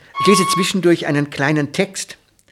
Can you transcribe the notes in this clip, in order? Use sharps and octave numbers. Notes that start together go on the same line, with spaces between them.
C#6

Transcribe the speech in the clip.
ich lese zwischendurch einen kleinen Text,